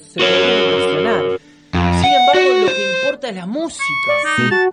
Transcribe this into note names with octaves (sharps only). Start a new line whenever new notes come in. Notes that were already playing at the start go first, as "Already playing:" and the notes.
F#4 A#4 C#5
F2
F#5
F#4
C5
C#6
D5
D#4
B2
F#4 A5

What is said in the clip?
se podrían impresionar. Sin embargo, lo que importa es la música. Sí,